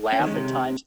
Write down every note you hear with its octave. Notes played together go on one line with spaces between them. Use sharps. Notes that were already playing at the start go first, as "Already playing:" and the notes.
C#4
D#3
G#3
C3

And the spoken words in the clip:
laugh at times